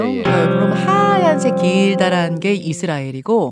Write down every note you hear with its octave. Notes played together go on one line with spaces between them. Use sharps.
C3 F3 G3 C4 C#4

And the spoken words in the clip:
예, 예. 그러니까 여러분 하얀색 길다란 게 이스라엘이고